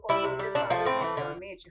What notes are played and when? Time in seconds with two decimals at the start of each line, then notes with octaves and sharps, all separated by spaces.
0.09 G3 E4
0.24 C3
0.39 G3
0.55 A#2 D4
0.70 F3 A#3
0.74 A3
0.85 A2 C4
1.01 E3 A3
1.17 D3